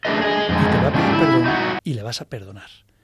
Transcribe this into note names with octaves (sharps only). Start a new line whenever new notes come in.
A3 D4 G#4 B4 D#5
G#4 D#5
F2 G#2 D3 G#3
D3 G#3 C#4 D4 F4 G4
E4
D#4 F#4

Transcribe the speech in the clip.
y te va a pedir perdón y le vas a perdonar.